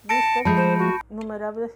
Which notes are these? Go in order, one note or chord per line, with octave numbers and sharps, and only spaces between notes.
A5 A#6 C#7 D7
F3 G#3 A3 A5 B5 G6
C5
F#4